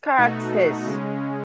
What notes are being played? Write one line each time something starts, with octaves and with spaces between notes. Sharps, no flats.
B2 A3 D#4 F#4
C#3 G#3 C#4